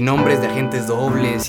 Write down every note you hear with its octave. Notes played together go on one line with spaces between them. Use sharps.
A2 G3 B4
A2 G3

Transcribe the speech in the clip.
nombres de agentes dobles